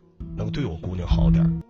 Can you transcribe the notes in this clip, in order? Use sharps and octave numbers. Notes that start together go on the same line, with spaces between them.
E3
G1
E3